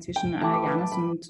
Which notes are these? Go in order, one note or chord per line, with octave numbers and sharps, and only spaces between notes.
G5
E3 A3 G4 A5
D6
B4
A5
B5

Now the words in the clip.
zwischen äh, Janas und,